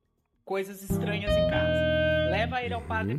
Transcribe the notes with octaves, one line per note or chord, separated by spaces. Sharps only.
G2 E3 G3
A#1 E2 D#5
E2 B2 D4 D#4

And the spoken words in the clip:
coisas estranhas em casa. Leva ele ao padre uhum.